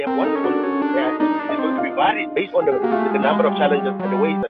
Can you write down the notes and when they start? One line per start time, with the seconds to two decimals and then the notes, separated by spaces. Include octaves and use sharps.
0.07 C4 A#4
0.25 D#4 A4
0.35 C#4
0.44 D4 F#4
0.63 C#4
0.82 D4
1.02 D#4
1.20 D4 D#4
1.39 D4
1.49 D#4
1.59 C4
1.78 F4
2.62 G#4
2.72 G4
2.82 A#3 F#4
2.91 A3 F4
3.11 G#3
3.23 A3
3.30 G#3
3.49 G3
3.63 F#3
3.78 G3
3.99 F#3
4.05 G3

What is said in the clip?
have one response to this thing. There, it is going to be varied based on the, the, the number of challenges and the ways that